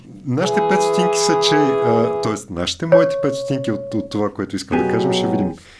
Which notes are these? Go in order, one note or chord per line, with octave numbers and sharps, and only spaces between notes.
E3 G#4
C#5
B2 F#3 B3 G4 G#4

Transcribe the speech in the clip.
нашите пет стотинки са, че, т.е. нашите, моите пет стотинки от, от това, което искам да кажем, ще видим